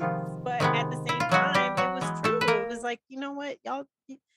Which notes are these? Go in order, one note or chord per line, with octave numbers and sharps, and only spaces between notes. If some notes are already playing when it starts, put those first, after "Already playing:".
Already playing: C3 D#3 F3 G#3 B3 F4
C3 D#3 G#3 B3
E4
F4
E3 F#3 G#3 B3 F#4
G3 G4
F#3 F#4
E3 G#3 B3
A3 A4
B4
A#3 A#4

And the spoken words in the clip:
but at the same time, it was true. It was like, you know what, y'all,